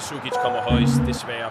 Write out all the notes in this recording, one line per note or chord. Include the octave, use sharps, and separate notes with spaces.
B4 F#5
D2 C#3 A#3 B3